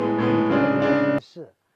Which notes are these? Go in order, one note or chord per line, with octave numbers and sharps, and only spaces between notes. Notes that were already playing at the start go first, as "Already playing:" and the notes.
Already playing: A2 G#3 B3
A2 G#3 B3
C#3 G#3 D4
C#3 G#3 D4